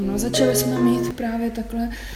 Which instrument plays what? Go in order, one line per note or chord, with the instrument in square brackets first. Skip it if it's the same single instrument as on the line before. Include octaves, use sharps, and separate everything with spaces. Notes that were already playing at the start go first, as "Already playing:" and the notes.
Already playing: [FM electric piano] C3 F3
[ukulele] G#4 D#5
F4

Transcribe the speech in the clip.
No, začali jsme mít právě takhle